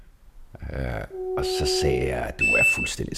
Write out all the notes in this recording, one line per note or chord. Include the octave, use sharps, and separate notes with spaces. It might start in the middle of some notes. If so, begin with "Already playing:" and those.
F#4
E7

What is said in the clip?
Øh, og så sagde jeg, at du er fuldstændig